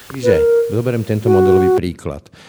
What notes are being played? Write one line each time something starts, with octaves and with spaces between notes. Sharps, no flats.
B4
A#4
F#4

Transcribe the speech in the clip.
Čiže Zoberiem tento modelový príklad.